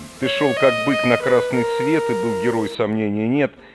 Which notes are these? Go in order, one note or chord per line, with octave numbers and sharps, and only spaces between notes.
C#5
D#5
D#5
B4
A#4